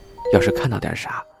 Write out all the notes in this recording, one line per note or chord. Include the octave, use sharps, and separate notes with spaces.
A#5
B4
F4